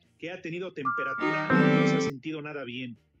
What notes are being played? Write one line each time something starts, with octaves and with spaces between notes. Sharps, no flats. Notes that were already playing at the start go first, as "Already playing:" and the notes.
D6 F6
D#3 D#4
D#3 F#3 G3 B3 C4 A4